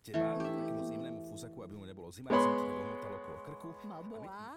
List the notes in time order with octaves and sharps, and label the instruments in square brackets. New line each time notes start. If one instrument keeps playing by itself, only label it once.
[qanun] E3 A3
G4 E5
[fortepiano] G#3 B3 C#5 B5 C6